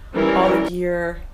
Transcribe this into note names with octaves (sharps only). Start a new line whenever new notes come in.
E3 G3 C#4 A#4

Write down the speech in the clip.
all the gear.